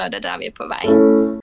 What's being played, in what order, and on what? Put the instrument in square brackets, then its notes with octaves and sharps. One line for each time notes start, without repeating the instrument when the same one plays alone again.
[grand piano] A3 C#4 E4 A4